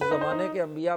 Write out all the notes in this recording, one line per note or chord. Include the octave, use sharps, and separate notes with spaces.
B4
D#4
C5
D#4